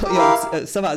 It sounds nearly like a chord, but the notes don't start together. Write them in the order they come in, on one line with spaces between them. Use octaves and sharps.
G4 A#4 E4 F5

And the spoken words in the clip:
jau savā